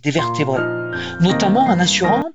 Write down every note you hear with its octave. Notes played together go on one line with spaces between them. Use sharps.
A#2 C6
F3 D#4 F6
F2 G6
C3 D#3 A#3 D#4 A#6
G2 C7
D#3 A#3 A#6